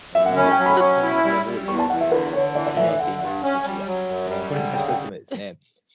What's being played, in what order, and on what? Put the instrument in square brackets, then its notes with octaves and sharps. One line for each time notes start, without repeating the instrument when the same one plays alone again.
[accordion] F#2 [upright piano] E5
[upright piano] F#5
[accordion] C#4 [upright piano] B5
[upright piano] G5
[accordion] F#3
[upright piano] B5
[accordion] C#4 [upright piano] C#6
[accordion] E4
G3
G3
[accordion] E2 [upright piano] C#6
[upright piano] A5
[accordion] E2 [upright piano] F#5
[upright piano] E5
[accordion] D3 [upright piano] B4
[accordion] D3 [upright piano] C#5
[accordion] E3 [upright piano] D5
[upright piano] D5
[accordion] E3 [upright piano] E5
[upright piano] E5
[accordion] D3 [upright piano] F#5
[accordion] G2
C#4
G3
F#3
F#2
G3
D3
[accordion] C#3 [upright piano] G5
[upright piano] G5